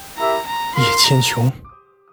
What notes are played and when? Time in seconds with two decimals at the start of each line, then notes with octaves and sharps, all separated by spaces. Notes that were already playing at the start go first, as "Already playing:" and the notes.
0.17 E4 G4 A#4 E5 A#5
0.47 A#5
0.75 F4 A#4 F5 C6
1.04 A#5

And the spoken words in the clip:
：“叶千琼，